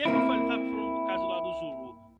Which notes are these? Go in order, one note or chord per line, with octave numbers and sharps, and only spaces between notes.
A#3 C4 E4